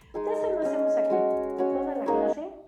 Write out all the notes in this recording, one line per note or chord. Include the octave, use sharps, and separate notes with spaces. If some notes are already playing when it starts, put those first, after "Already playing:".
G#3 D#4 G#4 D#5
C#4 G#4 D#5
G#3 F#4 C#5
C#4 F#4 C#5
A#3 D#4 G#4 C#5